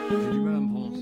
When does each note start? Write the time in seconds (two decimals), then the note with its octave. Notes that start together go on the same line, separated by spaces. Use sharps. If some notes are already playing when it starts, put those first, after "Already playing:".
Already playing: A#3 D#4 G#4
0.10 G#3
0.32 G#3